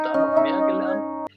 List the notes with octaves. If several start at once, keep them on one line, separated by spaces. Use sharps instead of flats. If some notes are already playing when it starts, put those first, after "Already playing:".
Already playing: D#4
C#4 D#5
D#5
D#4 E5
D#5
C#5